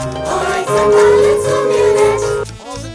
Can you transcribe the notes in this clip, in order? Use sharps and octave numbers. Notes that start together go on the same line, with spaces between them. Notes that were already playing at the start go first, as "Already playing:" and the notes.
Already playing: C3 D#3
G5
G5
F5
C#3 F3 G#3 C5
A#4
C5
C#3 G#3 C5
A#4
C5
C#3 G3 A#4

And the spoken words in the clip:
Heute sind alle zu mir nett.